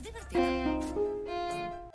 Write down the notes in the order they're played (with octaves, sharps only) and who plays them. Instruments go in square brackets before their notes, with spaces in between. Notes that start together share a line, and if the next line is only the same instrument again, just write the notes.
[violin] C4 [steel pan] F4
[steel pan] D#4
G#4
[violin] F4